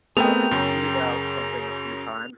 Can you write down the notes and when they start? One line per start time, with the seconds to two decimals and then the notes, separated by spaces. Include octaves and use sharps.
0.17 A3 B3 C4 G#4 A#4 G5 F7
0.51 F#2 C#3